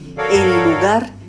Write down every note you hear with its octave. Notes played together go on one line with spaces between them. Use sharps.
F#4 A4 A#4 C#5 D5 F5